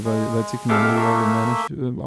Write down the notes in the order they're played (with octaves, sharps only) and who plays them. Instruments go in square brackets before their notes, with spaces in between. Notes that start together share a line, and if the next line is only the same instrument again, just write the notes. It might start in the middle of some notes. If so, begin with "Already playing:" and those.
[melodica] G#3
[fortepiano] G#1 A4 F6 [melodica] E5 F5 D6
[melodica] A3 A#3 E5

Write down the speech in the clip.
vai, vai cik viņam liela mēneša